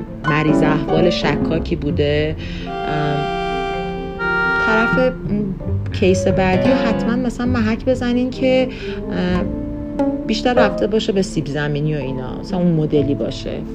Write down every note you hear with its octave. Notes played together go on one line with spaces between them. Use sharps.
C6 F#6
C#3 E3 G3 C#4 E4 A4
E4
G4 C#5 F#5
D5
F#1 C#2 G#4
G4 F5
G4 A#4
F2
C#5
G1 E2
B2 G3
F3 B3 C#4
D#3
G#3
D4 C5
C#4
F2 C4 D#5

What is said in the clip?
مریض احوال شکاکی بوده؟ طرف کیس بعدی و حتما مثلا محک بزنین که بیشتر رفته باشه به سیب زمینی و اینا مثلا اون مدلی باشه.